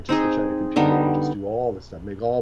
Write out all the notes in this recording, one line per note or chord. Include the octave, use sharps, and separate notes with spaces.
C4 D#4 G#4
D3 G3 B3 D#4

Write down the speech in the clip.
just wish I had a computer that would just do all this stuff, make all